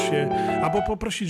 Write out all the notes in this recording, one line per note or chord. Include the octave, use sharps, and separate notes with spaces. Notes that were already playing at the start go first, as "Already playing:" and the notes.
Already playing: A2 F#3 A3 E4 G4
G5
E5
F#5
F#5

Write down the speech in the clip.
się, albo poprosić,